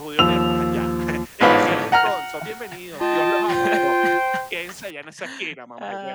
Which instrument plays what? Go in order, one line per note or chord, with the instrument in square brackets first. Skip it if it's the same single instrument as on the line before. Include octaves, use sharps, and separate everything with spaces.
[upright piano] D#2 F3 E6 F7
[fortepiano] A1 G#2 B3 F4 C#5 B5
F#5 A#5 F6
[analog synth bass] F4 [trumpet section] D#5 G5 A5
[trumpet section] C5 G5